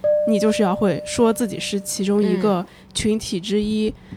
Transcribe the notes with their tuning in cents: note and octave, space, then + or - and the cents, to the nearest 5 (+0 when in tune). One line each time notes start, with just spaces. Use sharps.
D5 +30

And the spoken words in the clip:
你就是要会说自己是其中一个群体之一，